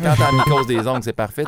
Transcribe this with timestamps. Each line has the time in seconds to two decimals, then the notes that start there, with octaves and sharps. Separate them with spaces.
0.18 A#2 C6
0.32 C3
0.46 D3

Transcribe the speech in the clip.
Quand t'as la mycose des ongles, c'est parfait.